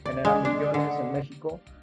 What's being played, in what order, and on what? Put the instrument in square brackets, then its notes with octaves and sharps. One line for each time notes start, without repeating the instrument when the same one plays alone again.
[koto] D5
G#3
D4
D3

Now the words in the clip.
genera millones en México